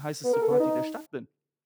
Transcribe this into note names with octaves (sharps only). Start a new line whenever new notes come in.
B3
A#4
A4
B3
D#4